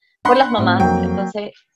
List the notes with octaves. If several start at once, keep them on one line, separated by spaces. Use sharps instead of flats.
D4 F#5 B5 C6
A2 C4
F2 F#3 A#3 G5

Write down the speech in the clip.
con las mamás. Entonces,